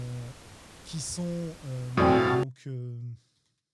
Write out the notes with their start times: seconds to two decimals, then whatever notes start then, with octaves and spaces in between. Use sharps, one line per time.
1.97 F2 A2 F3 C4 F#4 D5 G#5 D#6
2.12 F5 A5
2.26 C3 F#4